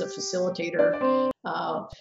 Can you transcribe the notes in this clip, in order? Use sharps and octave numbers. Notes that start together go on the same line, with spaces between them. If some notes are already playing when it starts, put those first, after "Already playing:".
Already playing: G4
D4 D5
D5
C4 C5